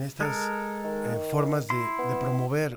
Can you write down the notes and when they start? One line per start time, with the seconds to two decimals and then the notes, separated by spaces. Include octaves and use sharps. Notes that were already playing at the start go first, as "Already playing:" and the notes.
0.21 G#3 A4 A#4
0.84 D#3
1.70 E4 C6
1.99 B3